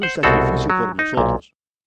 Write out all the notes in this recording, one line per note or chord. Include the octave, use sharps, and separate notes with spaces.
C5 F#5
C2 B2 C4 F#4 A4
F#3
D#4
B1 A#2